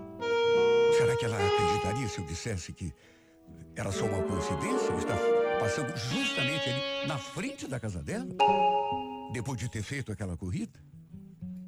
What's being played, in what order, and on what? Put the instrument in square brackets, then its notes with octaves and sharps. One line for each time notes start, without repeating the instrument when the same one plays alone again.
[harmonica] A#4
G#4
[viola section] G3 A3 E5
F#3 C#4 G#4 C6
G#3 A#3 D4 F4 F#4 A4
D#3 F4 A#4 D5 F5
D5 G5
[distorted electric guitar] C#4
[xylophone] G#4 C#5 G#5 A#5 F7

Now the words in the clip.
Será que ela acreditaria se eu dissesse que era só uma coincidência? Está passando justamente ali na frente da casa dela? Depois de ter feito aquela corrida?